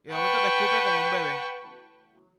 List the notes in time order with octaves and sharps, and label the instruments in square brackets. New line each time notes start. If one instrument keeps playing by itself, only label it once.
[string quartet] B4 F#5 G5 A5 C#6